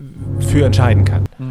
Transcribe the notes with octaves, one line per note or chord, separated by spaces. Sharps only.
G1 D2 C#3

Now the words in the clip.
für entscheiden kann.